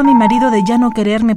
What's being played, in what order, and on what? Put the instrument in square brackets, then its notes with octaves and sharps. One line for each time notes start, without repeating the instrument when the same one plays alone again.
[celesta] A#5
A5
A5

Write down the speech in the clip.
a mi marido de ya no quererme